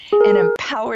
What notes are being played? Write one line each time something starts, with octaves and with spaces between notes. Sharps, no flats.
G#4
A#4